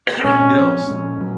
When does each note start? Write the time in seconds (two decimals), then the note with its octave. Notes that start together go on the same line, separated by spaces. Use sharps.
0.24 A#2 G#3 C4 C#4
0.56 F3 C4
0.87 A#2 G#3 C#4
1.19 A#2 F#3